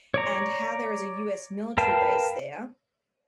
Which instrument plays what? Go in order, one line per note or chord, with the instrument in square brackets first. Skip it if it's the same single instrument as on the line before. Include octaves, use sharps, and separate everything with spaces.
[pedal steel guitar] C#5 D5 A#5
A#4 B4 F5 G5 A5